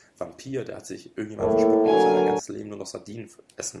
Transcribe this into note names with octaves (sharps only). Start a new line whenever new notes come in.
A2 A3 A#3 E4
D3 F#3 A#4 G#5